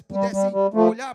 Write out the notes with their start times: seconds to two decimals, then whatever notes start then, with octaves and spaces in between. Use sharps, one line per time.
0.12 G3
0.33 G3
0.53 G3
0.74 F3 A3